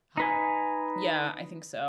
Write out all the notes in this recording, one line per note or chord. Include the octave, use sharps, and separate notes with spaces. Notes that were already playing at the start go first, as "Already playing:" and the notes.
D#4 B4 G#5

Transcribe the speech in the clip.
Hot. Yeah, I think so.